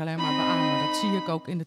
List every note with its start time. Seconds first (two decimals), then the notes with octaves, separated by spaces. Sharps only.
0.17 C4 D#4 D#5 B5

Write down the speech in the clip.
alleen maar beamen. Dat zie ik ook in de